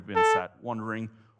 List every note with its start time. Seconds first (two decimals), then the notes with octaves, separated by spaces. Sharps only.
0.16 A4